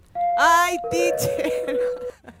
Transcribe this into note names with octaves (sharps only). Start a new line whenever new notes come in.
F5
A#4
B4
C#5
D#5
B4
B4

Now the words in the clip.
Ay, teacher.